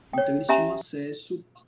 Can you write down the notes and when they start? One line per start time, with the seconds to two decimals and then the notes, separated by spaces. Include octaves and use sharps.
0.13 C#5 G5
0.49 C#4 G4 E5 G#5 A#5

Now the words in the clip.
Então, eles tinham acesso